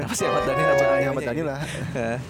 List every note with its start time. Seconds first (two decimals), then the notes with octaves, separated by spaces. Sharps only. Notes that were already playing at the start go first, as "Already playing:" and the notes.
0.18 B3 G4 C5 D5 D#5
0.49 F4 F#4 C#5